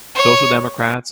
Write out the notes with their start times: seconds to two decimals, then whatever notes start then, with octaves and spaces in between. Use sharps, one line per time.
0.15 C#5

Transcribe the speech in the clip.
social democrats